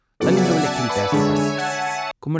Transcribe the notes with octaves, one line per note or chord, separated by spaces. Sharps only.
C#3 F#3 B3 F#4 A4 D5 F#5
E5 G#5
D5 F#5
F#5 A5
B4 D5
D3 G#3 D4 C#5 E5
E5 G#5
F#5 A5
F#5 A5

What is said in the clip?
Dale un doble clic a esa parte. ¿Cómo